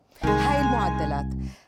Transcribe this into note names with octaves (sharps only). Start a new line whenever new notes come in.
C2 D#3 G#3 G#5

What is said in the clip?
هاي المعدلات.